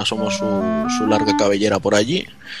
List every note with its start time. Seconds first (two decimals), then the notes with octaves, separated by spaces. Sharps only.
0.15 G3
0.38 G3
0.61 A3
0.84 B3
1.08 D4
1.26 D4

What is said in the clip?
asomó su, su, larga cabellera por allí.